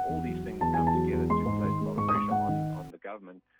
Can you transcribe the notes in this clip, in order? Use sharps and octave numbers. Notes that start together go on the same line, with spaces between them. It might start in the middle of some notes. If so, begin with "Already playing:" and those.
Already playing: F#5
E2
F#3
F#3
E2 A5
E2 G#5
A5
F#3
E2
G#3 C6
G#2
D#3
G#3
G#2 C#6
D#6
G#2 C#6
G#2 F#5
D#3